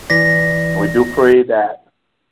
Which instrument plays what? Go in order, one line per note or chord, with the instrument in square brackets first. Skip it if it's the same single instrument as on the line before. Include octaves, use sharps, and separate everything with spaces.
[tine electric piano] E3 D5 [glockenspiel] A#6 B6